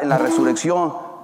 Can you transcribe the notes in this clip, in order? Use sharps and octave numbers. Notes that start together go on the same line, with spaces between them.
D#3
D#4
E4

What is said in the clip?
en la resurrección